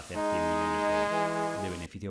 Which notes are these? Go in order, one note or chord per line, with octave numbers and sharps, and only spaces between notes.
G#3 D#4
E3